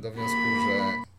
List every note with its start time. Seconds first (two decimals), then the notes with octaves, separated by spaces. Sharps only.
0.17 A#3 B5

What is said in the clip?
do wniosku, że